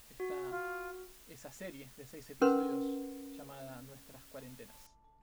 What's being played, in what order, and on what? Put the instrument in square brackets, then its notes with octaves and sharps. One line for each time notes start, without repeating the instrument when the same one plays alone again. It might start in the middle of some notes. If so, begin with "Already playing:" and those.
[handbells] F#4
[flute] F4
[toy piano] C#4 A#4 B4 F#5 C6